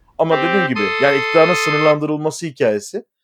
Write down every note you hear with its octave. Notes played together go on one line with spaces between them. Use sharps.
C4 G4
A4 C6 D#6